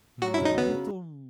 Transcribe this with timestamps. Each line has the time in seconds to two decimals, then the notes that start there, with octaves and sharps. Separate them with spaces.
0.22 F#3 F#4
0.34 E4
0.37 C#4
0.45 D#4
0.54 B3 F#4
0.69 C#3